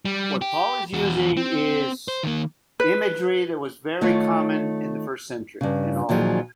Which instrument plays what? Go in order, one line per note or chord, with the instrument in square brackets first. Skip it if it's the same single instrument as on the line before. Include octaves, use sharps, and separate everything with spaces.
[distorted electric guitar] G3
G4
E2 F#4
C4
C5
D#3 A#3
[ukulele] B4
[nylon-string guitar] D#3 A3 F4 C#5
G2 C#3
A#2 D#3 F3 F#3 G#4